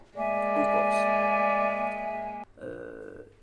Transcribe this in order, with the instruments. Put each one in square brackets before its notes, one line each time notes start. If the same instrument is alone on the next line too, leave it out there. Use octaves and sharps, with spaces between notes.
[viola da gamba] G#3 A#3 [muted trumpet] D5 [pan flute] E5 [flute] G#5